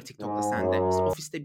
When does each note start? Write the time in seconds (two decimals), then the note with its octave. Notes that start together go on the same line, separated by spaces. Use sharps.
0.21 G#2
0.55 F#2